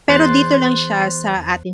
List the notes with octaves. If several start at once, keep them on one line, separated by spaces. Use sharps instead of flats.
E2 C5 C6 F#6 A6